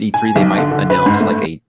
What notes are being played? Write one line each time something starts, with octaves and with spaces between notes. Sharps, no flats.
G#5
B1
D3
D3
B4
G#2
A3